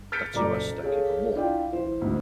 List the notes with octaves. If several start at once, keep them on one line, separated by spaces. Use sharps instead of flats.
F6 G6 A6 B6 C#7 D7
F#1 A#2 A4 D5 A#5 D6
G#4 A4 C#5 F5
D4 E4 F4 D5 F5 G5
E3 C5
D2 G#2